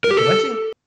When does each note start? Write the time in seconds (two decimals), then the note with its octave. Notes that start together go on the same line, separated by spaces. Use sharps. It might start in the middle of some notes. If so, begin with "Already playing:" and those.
0.04 A#4
0.11 G4
0.17 A4